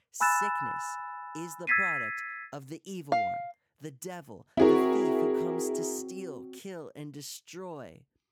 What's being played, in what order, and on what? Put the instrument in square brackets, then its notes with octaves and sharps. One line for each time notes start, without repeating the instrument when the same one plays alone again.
[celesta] G#5 B5 E6 F#6 A6 E7
E6 G#6 A6 B6 C7 D#7
[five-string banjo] F5
[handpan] C4 F#4 [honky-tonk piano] E4 G#4 A#4